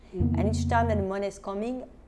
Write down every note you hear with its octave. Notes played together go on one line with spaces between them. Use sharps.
F2 C#3 A#3 B3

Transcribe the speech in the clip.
Mm-hmm. And each time that the money is coming,